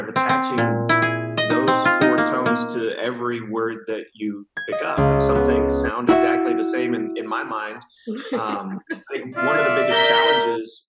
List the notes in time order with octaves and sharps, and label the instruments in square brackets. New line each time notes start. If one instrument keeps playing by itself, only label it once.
[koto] C4
C4
A#2
E4
G#4
D#5
D#4
C4
F4
D#4
A#3
A#3
[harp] G#6
D#5
C#2
B3
[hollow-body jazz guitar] E4 F#4 E5
[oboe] F4 [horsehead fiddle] D5 E5
[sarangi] A#4 [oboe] A#5 [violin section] G6 B6